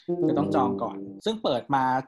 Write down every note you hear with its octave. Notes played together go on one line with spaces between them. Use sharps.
F3
D#3
G2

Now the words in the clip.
จะต้องจองก่อน ซึ่งเปิดมา